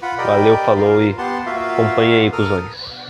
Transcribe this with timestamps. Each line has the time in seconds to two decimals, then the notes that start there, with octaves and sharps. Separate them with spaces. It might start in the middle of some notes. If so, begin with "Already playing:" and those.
0.02 F4 F#5 B5
0.18 G4 A#4 D5 D#5 G5 B5
0.77 F4 A#4 F5
1.18 B3 G4 F#5 A5 C6
1.46 A#3 F4 F#4 E5 F5
2.33 A4 A#4 D#6 F6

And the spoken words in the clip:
Valeu, falou e acompanhe aí, cuzões.